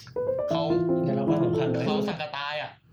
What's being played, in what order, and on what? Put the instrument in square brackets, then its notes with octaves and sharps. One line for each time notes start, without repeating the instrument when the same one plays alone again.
[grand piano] B4
C5
D5
E3 E5
E3 F4
C4 F4
G#3
E3 E4
F4
E3
A4
C4
G#3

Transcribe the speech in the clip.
เขาได้รับความสำคัญน้อยเขาสุดสังกตายอะ